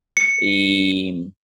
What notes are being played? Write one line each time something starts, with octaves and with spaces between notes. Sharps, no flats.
C#7